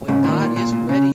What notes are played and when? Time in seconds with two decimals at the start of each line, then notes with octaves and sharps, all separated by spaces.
0.08 G#2 C#3
0.24 A#2 D#3
0.40 A#2
0.56 A#2
0.72 A#2
0.89 C#3